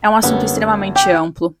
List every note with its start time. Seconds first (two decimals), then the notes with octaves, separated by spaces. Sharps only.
0.23 F#2 D3 G3 A#3 B3 C#4
0.96 G4